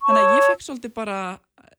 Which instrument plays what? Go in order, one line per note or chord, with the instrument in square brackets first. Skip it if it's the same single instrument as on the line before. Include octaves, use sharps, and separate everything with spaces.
[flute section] C#6
A5
C#5
E6